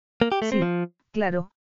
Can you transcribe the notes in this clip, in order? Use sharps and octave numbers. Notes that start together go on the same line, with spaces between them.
A#3
G4
A3
C4
F3